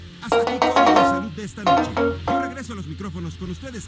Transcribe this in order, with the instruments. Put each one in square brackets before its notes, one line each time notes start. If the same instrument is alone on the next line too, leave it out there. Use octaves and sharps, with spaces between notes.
[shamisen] A#3
B3
B3 D#4
C#4 F4
D#4 F#4
C#4 F4
C#4 F4
B3 D#4
A#3 C#4
C#4 F4